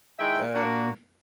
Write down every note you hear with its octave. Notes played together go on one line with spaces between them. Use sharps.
D#3 G#3 E4 E5 G5
A#3 D4 F#4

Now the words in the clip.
Ähm,